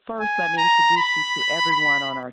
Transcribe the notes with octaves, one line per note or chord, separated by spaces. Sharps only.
G#5
A#5
B5
B5